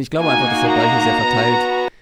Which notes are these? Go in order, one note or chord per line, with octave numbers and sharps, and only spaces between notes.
A#3 D#4 F#4 G#5
A#5
B3 F#4